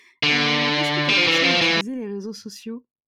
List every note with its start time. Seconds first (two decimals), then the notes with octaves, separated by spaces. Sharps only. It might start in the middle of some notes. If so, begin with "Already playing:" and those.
0.23 D3
1.09 G3
1.17 F3
1.27 E3
1.43 F3
1.61 E3